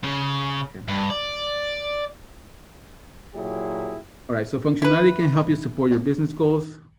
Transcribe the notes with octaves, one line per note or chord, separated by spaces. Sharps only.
C#3
G2
D5
A#2 F#3 E4 G4 G#4
E4 B4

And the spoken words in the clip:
Okay. All right, so functionality can help you support your business goals.